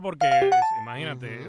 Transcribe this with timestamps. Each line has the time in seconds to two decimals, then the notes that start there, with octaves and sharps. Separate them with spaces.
0.21 F5
0.31 F5
0.42 G4
0.52 F#5
0.62 A5